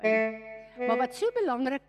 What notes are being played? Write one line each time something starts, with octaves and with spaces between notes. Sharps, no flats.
A3
B3